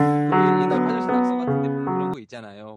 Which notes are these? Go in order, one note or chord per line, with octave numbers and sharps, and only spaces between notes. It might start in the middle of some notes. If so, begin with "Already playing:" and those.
Already playing: D3
F#3
B3
B3
C#3
F#3